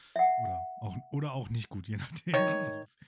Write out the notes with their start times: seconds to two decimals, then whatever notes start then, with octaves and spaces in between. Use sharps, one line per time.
0.16 E5 F#5
2.34 D#3 C#5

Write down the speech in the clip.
Oder auch, oder auch nicht gut, je nachdem. Also,